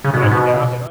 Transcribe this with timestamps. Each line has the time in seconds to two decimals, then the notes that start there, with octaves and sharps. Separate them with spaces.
0.04 C#3
0.13 B2
0.22 G#2
0.32 B2